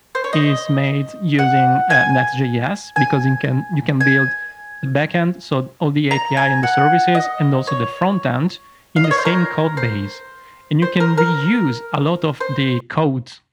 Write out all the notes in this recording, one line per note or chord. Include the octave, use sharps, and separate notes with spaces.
C5
C#5
D#5
F#5
G#5
G#5
G#5
A#5
G#5
F#5
D#5
C#5
F5
D#5
C#5
C5
A#4
C5
C5
A#4
A#4
C5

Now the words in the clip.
is made using uh, Next.js because you can you can build the backend, so all the API and the services, and also the front end in the same code base, and you can reuse a lot of the code,